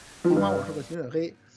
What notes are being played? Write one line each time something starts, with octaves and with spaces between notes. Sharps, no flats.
F3
D#3
G2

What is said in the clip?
尽管我是个星月黑，